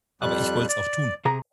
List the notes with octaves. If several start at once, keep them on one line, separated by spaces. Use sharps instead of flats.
F2 G3 F#6
D5
C3 G#4 A#5